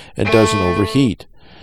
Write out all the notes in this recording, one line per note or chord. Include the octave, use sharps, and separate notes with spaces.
A3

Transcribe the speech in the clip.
and doesn't overheat.